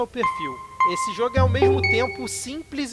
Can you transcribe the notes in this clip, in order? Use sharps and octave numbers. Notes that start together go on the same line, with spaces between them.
C6
C6
F#2
G4
C#7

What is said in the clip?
ao perfil? Esse jogo é ao mesmo tempo simples